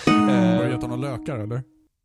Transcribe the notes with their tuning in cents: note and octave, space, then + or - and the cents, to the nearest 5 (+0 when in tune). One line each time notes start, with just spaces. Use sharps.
D#4 +0 F#5 +0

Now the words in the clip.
Mm. Har du Eh, gett honom lökar eller?